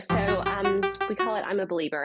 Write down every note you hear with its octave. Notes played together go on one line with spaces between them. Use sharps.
A#1 G#2 F3 G4
F#4
G4
F#4
G4
G4
F#4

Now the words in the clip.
So um, we call it I'm a Believer.